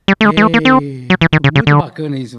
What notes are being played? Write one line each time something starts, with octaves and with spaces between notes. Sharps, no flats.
G3
A3
G#3
G#3
A3
A#3
C4
F#3
E3
D#3
C#3
C#3
D3